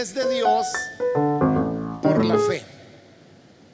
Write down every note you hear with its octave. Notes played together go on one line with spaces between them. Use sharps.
C5
F#5
A6
B4
D3
G#1
A1
D#3
A2
G#4